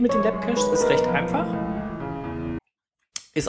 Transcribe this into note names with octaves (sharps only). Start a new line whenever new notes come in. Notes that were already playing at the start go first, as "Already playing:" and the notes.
F#2 C#5
G#3
D#3 B4
B4
B1 A#4
F3
A2
C#2
E3
C#3
E2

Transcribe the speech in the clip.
mit den Labcaches ist recht einfach. Ist